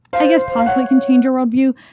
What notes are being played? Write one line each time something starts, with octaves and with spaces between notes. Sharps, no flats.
C5 F5
F5
C#5 F#5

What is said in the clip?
I guess possibly it can change your worldview,